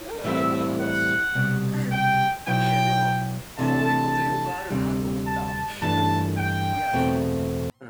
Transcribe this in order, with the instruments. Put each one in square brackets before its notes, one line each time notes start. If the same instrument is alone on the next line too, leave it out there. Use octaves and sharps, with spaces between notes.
[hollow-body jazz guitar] A2 E3 G3 C4 E4 [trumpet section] E5
[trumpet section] F#5
[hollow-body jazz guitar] C2 B2 G3
[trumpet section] G5
[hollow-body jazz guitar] B1 B2 F#3 B3 E4 [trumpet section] G5
[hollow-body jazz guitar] C3 E3 A3 D4 [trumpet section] A5
[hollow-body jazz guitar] D2 C3 G3
[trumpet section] A5
[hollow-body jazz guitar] G2 E3 A3 D4 [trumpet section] A5
[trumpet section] G5
[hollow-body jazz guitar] E2 B2 A3 C4 F#4